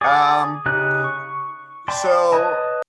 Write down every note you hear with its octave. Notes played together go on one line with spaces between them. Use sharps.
G#4 D5
C#3 D#4 G4 C#5 F#6
C#6
D5 G5 A5 B5 C6
B4 C#5 D#5 A5